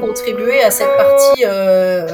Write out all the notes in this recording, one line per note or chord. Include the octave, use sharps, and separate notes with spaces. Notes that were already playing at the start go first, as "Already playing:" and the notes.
Already playing: B3
C#4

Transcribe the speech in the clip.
contribuer à cette partie